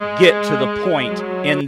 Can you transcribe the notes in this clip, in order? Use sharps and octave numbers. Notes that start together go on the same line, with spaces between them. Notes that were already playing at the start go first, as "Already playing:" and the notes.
Already playing: G#3
F#3